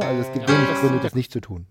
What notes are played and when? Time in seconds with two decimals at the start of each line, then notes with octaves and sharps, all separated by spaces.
0.01 C3
0.47 G3 C#4 G4 C5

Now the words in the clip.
Also es gibt ja, wenig das Gründe, das nicht zu tun.